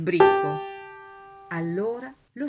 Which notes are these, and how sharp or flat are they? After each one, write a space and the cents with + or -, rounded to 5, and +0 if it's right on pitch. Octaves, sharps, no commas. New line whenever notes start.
G4 +0 A5 +0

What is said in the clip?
bricco. Allora lo